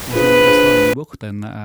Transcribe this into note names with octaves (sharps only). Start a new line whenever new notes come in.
D4 F4 G#4 B4 C5
D4 F4 G#4 C5